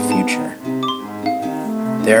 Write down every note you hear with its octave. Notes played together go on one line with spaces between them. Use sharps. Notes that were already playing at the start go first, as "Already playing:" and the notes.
Already playing: B3
A5
D6
C6
F5
A3